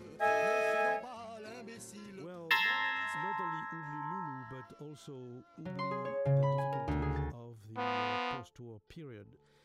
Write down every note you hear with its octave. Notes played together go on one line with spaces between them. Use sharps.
A4 D#5 E5 G#5
A5 A#5 C6 E6 G#6 A#6
F#3
C6
G#4
C#5
C#3
B5
G#5
A#4
D2
G#4
A6
F3 B3